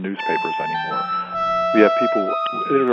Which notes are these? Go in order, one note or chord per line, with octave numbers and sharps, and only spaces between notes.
A5
G5
E6
E5
D#6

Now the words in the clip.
newspapers anymore. We have people that are